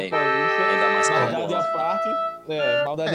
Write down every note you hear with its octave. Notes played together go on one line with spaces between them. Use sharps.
G4 A4 D#5 G5 E6
E5
D4 F6